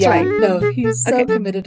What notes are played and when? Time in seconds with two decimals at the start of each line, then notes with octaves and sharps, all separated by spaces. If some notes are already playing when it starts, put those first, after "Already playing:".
Already playing: G#2
0.14 D4 E4
0.22 F#4
0.31 G#4
0.38 G#3 A4
0.61 B2 G#4
0.84 B2 A4
1.07 C#4
1.28 F#3 A4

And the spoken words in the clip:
yeah, right. no, he's so Okay. committed